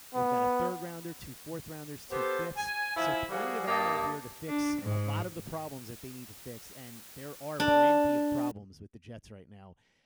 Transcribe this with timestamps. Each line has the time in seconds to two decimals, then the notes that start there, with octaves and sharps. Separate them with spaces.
0.15 B3
2.11 B3 G4 A4 C5
2.57 G#5
2.96 F3 E4 E5 G#5
3.30 F3 G3 A#3 F#4 G#4
3.67 G2 A#3 G4 D#5 A5
4.49 D4
4.82 G#2
7.60 D4